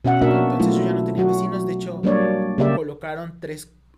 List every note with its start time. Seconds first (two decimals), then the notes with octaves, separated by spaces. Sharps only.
0.05 B2 C#4 E5 F#5
0.21 B2 A#3 D4 F#4 A#4 E5
0.60 F#3 A3 E4 F4
1.18 F#3 F#4
2.03 F#3 G3 A#3 D4 C#5 D5
2.58 C#3 A#3 G4 D5 E5